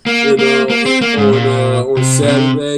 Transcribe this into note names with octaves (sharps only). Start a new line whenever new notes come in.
A#3
A#3
A#3
C4
A#3
G#2
A#2
C3
A#2
C3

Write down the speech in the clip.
you know, on uh on Saturday.